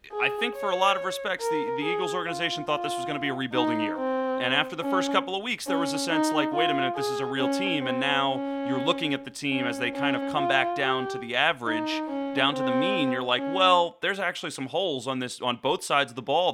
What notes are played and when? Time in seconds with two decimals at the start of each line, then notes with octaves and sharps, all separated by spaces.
0.12 G#4
0.54 C#5
1.40 A#4
1.82 G#4
2.25 F4
2.68 F4
3.53 D#4
3.96 C4
4.82 C#4
5.67 C#4
6.10 D#4
6.53 F4
6.95 G#4
7.38 C#4
7.81 C4
8.24 C#4
9.52 C#4
9.95 C#4
10.37 F4
10.80 G4
11.66 D#4
12.08 C#4
12.51 C4
13.36 C#4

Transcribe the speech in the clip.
I think for a lot of respects, the the Eagles organization thought this was going to be a rebuilding year. And after the first couple of weeks, there was a sense like, wait a minute, this is a real team. And now you're looking at the team as they kind of come back down to the average, down to the mean. You're like, well, there's actually some holes on this on both sides of the ball